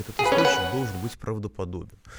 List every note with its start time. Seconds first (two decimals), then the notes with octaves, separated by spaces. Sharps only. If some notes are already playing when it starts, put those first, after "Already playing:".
0.19 G#4
0.26 B4
0.32 C#4
0.38 B4
0.45 F#5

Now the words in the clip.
Этот источник должен быть правдоподобен.